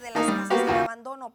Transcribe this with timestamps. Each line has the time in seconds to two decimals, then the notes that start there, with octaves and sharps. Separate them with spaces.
0.15 D#3 A#3 D#4
0.28 G3
0.50 A#3 B3 F#4 G4 F5
0.67 D#2 C#3 F4 F#4